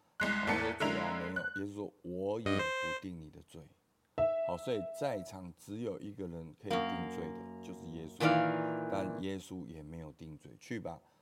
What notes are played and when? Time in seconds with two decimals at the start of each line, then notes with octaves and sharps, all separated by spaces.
0.20 C2 G#3 F#6
0.47 E2 A2 A#3 A5 C#7
0.80 D3 G#3 E4 A#4 F7
1.36 F#6
2.45 G2 D#5
2.59 C5
4.18 E5
6.71 F#2 A#3
8.20 A#2 D#3 E3 A3 D5 F5